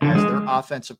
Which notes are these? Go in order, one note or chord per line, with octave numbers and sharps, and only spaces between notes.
D3
F2
G#3